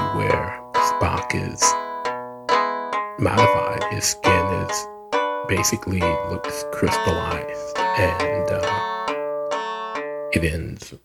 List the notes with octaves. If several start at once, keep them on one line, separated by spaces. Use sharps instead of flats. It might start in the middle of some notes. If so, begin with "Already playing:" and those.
Already playing: G#3 B3 E4
B2
G#3 B3 E4
B2
G#3 B3 E4
B2
G#3 B3 E4
G#3
D4 F#4 B4
G#3
D4 F#4 B4
G#3
D4 F#4 B4
G#3
D4 F#4 B4
D3
F#3 A3
D3
F#3 A3
D3
F#3 A3
D3
F#3 A3
D3